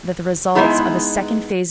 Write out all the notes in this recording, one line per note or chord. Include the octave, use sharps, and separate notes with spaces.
G#3 A3 B3 D#4 E4 G#4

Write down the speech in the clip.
that the results of a second phase